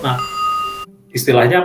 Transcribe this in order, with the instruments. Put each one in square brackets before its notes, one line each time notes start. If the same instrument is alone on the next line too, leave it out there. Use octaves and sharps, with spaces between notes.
[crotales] D#6